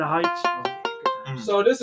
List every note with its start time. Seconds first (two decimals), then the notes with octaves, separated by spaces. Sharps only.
0.24 F4
0.44 F4
0.65 G4
0.85 A#4
1.06 C5